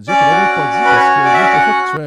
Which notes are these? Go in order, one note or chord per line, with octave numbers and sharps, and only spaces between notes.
C#4 D5
F#4
C#4
F#4
B4
C#4 C#5
F#4
D5
E5
C#4 D5
F#5
F#4